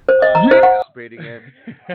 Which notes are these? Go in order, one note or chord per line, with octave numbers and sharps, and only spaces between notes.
C5
D#5
A#5
C5
F#5